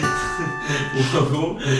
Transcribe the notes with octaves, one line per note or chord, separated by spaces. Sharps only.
F#4 G4 A5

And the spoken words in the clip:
Ou en gros,